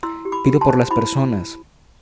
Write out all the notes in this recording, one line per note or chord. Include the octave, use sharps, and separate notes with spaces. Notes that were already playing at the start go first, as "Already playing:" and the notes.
E4 C6 E6
G4
B5 D6
G4
A5 C6
C5
E4 B5 D6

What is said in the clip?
Pido por las personas